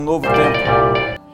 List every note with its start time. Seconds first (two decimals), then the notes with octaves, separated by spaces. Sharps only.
0.23 C2 A#2 G3 C5
0.34 D5
0.44 D#5
0.54 D5
0.65 C2 A#2 G3 D5
0.95 D5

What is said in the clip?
novo tempo.